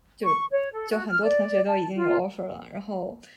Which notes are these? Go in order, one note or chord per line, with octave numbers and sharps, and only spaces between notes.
C#6
C#5
A4
F#4
F6
D5
A5
F4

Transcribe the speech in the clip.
就 就很多同学都已经有 offer 了，然后